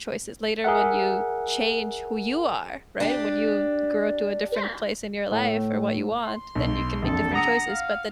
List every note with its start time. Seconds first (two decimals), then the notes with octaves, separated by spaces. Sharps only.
0.64 G#4 A#4 E5 F#5
3.00 D4 G4
5.32 A2
6.24 C6
6.55 B1
7.02 E1 A#1 F2 A4
7.33 F#5 A#5 D#6 C#7
7.69 F5